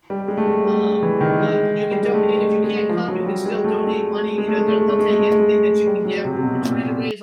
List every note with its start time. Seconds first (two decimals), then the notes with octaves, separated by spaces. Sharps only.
0.10 G3
0.28 G#3
0.37 A3
0.47 G#3
0.65 G3
1.03 E3
1.21 D#3
1.40 G#3
1.91 G3
2.03 G#3
2.14 A3
2.39 G#3
2.64 G#3
2.89 F3
3.08 F#3
3.26 G3
3.46 G#3
3.64 A3
3.87 A3
4.38 G#3
4.48 A3
4.58 G#3
4.68 A3
4.79 G#3
4.89 A3
4.99 G#3
5.10 A3
5.19 G#3
5.30 A3
5.39 G#3
5.87 G3
6.05 F#3
6.25 C3
6.37 C3
6.43 B2
6.62 A#2